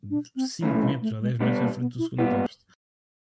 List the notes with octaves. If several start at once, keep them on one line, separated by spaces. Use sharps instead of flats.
D4
C4
F#2 C#3 E3 A3
A3
G#3
A3
G#3
D3 G3 A3 B3 D4
A#3
B3
E4
A#2 G3 B3 E4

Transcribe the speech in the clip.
5 metros ou 10 metros à frente do segundo posto.